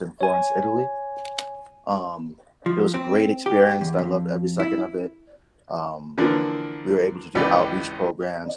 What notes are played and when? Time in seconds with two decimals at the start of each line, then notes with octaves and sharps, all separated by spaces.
0.21 C#5 G#5
2.66 F3
2.94 C4
3.46 G4
3.81 E2
3.99 F2
4.60 E4
6.18 D3 E3 F3 A#3 D4
7.35 G#1 C#2 E3 G4 B4 D5